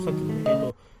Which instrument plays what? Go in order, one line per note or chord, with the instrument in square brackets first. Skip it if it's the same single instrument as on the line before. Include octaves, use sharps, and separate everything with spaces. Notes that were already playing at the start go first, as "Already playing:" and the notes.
Already playing: [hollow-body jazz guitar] F#3
D#3
A3
[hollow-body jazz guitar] C#3 [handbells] D#5